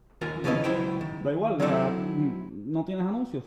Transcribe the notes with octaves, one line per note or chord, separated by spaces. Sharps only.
D#2 D#3 F4 A#4 G#5
C#3 F3 C#4 E4 B4 D#5
C#2 F#3 E4 C5 G5
D#3
F#3 C4 D#4 E4 F#4 A4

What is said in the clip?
Ah, da igual, ah, no tienes anuncios.